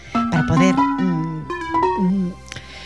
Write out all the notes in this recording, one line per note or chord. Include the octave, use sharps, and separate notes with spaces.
A#3 E6
B3 F#6
C4 C6
C#4 B5
C4
F4
E4
B5
F#4 A#5